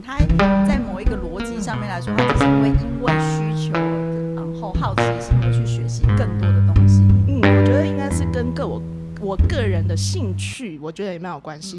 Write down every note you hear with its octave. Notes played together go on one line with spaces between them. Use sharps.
D#3
E3
G3
B3
B3
A#3
C#3
B2
G#2
B2
C#3
B2
C#3
C#3
D#3
E3
E3
G#2
A#2
B2
A#2
A#2
G#2
G2
G2
E2
G2
E2
E2
G2